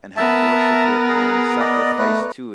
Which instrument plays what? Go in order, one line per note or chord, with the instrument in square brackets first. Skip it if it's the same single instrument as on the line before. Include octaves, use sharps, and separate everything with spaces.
[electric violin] B3 A#4 [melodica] E5 A5
[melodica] G#4
D5 D#5
A3 B4